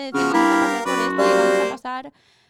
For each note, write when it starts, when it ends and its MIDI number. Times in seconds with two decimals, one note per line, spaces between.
0.14 0.31 49
0.14 0.30 53
0.14 0.30 66
0.14 0.30 89
0.34 0.75 43
0.34 0.65 64
0.34 0.82 67
0.34 0.82 70
0.34 0.82 77
0.85 1.64 42
0.85 1.65 66
0.85 1.06 71
0.85 1.06 74
1.19 1.67 55
1.19 1.71 58
1.19 1.71 72
1.19 1.71 77